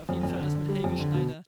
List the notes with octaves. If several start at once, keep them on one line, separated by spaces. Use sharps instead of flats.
F2
F2
D3
D3
G3
F2
D3
B2